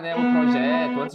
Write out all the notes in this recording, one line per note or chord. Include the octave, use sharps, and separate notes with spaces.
B3
B3